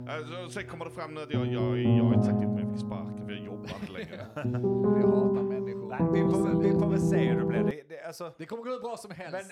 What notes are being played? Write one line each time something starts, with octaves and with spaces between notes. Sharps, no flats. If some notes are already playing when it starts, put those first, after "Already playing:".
Already playing: B2
B2
B2
A#2
G#2
B2
G3
G#3
G3
E3
G3
E3
G3
E3
G3
E3
G3
E3
G3
E3
G#3